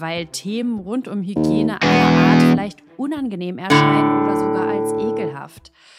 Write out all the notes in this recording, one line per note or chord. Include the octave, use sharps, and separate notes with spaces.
D#2
E1 E2 B3
A2 D3